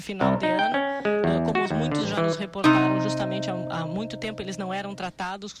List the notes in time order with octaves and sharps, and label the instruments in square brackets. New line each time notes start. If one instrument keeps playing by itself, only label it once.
[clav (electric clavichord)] C2
D#4
G5
C#4
G#3
E2
F#4
D#2
D3
A1
E3
[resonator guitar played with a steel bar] C3 D#4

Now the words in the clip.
final de ano. Uh, como os muitos já nos reportaram, justamente há, há, muito tempo eles não eram tratados